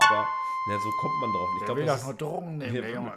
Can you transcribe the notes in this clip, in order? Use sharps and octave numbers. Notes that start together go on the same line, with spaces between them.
A5 C6 C#6 F#6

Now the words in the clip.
Aber ne, so kommt man drauf. Ich glaube, will nur Drogen nehmen, der Junge.